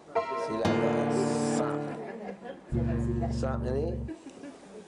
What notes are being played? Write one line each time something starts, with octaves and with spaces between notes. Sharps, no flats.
A#4 E5 C6
E2 A2 D3 A#3 D4 F4
C#2 A#2